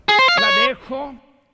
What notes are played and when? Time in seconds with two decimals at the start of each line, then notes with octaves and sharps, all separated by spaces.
0.09 G#4
0.19 C5
0.28 F5
0.38 C#5